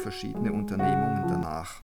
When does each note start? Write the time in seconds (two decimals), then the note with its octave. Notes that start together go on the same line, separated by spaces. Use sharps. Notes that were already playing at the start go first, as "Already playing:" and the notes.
Already playing: F#4
0.35 G#3
0.79 C#3 F#4
1.23 F3